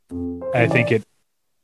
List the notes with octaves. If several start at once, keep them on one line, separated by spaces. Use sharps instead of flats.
F2
C5
C#3 E3
D5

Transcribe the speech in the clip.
I think it